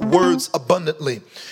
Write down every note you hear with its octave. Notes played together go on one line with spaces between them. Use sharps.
A3
F4
C4